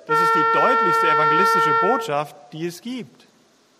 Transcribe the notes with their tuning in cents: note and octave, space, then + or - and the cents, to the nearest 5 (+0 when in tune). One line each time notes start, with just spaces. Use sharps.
A#4 -45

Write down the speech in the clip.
Das ist die deutlichste evangelistische Botschaft, die es gibt.